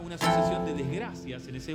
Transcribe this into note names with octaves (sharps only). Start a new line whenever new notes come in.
F2 E3 A4 G5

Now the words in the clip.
una sucesión de desgracias en ese